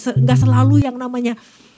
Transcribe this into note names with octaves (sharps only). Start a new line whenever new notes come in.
C3
C3
A2